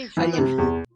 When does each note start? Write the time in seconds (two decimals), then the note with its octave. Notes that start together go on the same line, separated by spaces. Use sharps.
0.17 E3
0.38 C3
0.58 E2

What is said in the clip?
alguien,